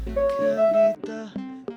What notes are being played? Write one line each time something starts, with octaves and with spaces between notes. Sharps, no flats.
C#5
E5
E5